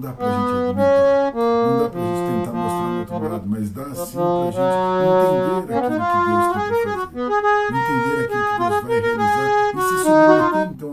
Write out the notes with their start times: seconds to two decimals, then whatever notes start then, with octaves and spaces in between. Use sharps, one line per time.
0.18 B3
0.76 C#4
1.34 A#3
1.92 F3
2.51 F3
3.09 F3
3.18 D#3
3.27 F3
3.95 F3
4.14 F3
4.54 F#3
5.69 A#3
5.74 C#4
5.79 B3
5.88 D#4
5.99 F4
6.50 F#4
6.56 G#4
6.71 A#4
6.86 G#4
6.95 F#4
7.15 B3
7.29 G#4
7.43 G#4
7.73 A#4
8.30 G#4
8.59 F4
8.70 G#4
8.89 A#4
9.03 A#4
9.18 G#4
9.76 F#4
10.04 D#4
10.28 F#4
10.39 F4
10.51 D#4